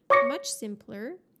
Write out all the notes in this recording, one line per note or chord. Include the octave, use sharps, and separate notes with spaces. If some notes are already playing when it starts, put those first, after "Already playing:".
C#5 C#6 D6 A#6 C#7